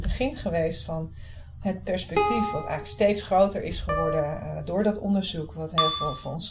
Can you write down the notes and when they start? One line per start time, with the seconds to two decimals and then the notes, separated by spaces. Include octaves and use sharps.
2.17 G#4
3.89 D5
5.78 D6